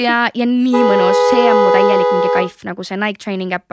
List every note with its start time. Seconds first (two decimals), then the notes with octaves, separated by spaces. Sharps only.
0.73 G#4 B4